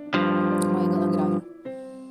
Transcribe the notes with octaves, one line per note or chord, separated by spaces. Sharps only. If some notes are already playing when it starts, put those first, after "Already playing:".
G2 F3